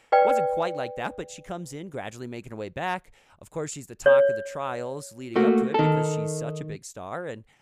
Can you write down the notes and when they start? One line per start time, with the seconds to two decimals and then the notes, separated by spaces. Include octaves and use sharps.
0.12 B4 D5 G5
4.06 C#5
5.36 A3 A#3 F#4
5.74 D#3 A4